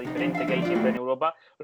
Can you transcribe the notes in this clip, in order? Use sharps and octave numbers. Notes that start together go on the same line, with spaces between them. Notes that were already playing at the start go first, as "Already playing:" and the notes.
C3 D#4
E3 F3 D4
E5 F5
D3 F3 G#3 C5
F4 D5
A3 A#3 F#4 G4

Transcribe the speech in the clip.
diferente que hay siempre en Europa,